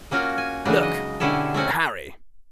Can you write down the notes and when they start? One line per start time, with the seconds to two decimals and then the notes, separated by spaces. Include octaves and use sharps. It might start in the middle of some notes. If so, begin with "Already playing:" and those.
0.11 A#3 C#4 F4 F#4 A#4
0.38 G#5
0.65 C#3 E3 F#3 G#3 D4 D#4
0.83 D#5
1.20 B2 D3 C#4 E4 G4 A4
1.54 A3 C4 C#4 F#4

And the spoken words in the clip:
Look, Harry,